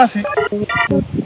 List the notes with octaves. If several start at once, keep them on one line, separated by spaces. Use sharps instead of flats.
D5 G#5
G#4 A4 F5 A#5 B5
G#3
F5 A#5 B5 D6
G3 C#4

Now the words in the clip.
Ah,